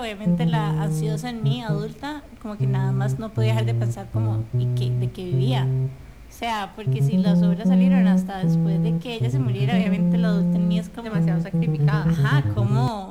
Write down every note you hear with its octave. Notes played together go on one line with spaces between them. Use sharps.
F3
E3
D#3
C#3
D#3
C3
A#2
A2
B2
C3
C3
C#3
F#3
F3
F#3
E3
B2
C3
B2
C3
F#3
F#3
F3
E3
E3
D#3
D3
D#3
E3
C#3
C#3
G#2
A#2
C3